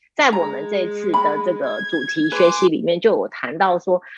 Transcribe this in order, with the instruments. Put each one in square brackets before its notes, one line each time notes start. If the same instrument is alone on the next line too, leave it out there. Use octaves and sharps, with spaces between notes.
[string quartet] G#3 [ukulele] A#5
[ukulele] B5
[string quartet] G#6
[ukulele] B4 [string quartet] G#5 C6 D6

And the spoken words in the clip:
在我们这次的这个主题学习里面，就有谈到说，